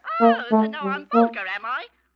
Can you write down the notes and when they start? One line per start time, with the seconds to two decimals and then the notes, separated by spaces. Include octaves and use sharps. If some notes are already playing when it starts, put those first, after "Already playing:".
0.21 A#3
0.51 A3
0.83 G3
1.14 A#3